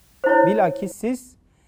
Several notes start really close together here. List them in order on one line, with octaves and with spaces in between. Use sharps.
C5 E4 C#5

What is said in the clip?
Bilakis siz